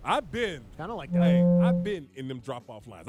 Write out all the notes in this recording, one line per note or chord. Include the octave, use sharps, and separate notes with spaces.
F3